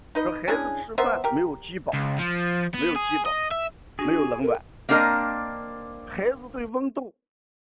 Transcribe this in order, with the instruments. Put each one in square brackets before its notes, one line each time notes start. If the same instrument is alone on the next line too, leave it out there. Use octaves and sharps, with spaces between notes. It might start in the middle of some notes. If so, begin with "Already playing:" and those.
[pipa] D#4 B4 D#5
C#4 D4 E4 G#4
B3 A#4 C5 E5
G4 A#4
[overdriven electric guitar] C#2
F3
B3
G#4
D#5
E5
[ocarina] D4 [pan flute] F#4 [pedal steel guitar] G#4
[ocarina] A4 [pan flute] A#4
[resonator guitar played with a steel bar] A#3 C4 D4 A#4 D#5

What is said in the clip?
说孩子吃饭没有饥饱，没有饥饱，没有冷暖，孩子对温度